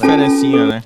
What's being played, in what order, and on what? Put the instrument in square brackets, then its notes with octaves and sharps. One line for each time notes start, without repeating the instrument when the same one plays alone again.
[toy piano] C#4 F4 A4 A5
A4